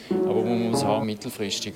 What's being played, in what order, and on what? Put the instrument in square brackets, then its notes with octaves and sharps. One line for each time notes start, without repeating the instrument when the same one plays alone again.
[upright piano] F#3
C#3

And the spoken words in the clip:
aber man muss haben mittelfristig.